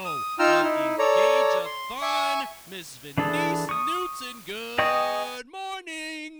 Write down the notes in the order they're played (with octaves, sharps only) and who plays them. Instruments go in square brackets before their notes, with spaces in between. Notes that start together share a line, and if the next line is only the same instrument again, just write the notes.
[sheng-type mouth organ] D#6
D#4 F4 G5 A#5 E6 F6
D#4 E4
A4 C#5 D5 A#5
C6
E5 G#5 C#6
[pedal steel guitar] E3 D4 G#4 A4
C#6 D#6
G#4 D#5 G5 C#6 D#6